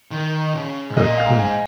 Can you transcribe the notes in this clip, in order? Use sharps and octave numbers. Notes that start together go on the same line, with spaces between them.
D#3
C#3
G#2
A#2 D#5
F5
G#2
G#5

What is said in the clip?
เกิดขึ้น